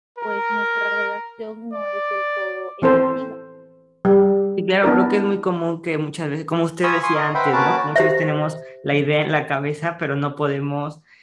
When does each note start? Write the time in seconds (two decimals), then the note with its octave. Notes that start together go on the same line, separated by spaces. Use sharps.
0.18 A#4
1.73 D5
2.82 E3 C4 A4 C5
4.05 G3
4.83 B3 D4 E4 A#4
6.83 F4 G#5 B5 C#6 D#6 E6
7.03 G#5 C6 C#6 D#6
7.15 A#4 D#5
7.35 B4 C5 E5 F#5 G5 B5
7.53 A#3 C#4 F#4 B4 A5 D6
7.96 G4 C5 E5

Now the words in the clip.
pues nuestra redacción no es del todo efectiva. Sí, claro, creo que es muy común que muchas veces, como usted decía antes, ¿no? Que muchas veces tenemos la idea en la cabeza, pero no podemos